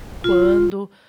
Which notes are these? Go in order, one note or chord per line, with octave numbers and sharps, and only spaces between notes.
F4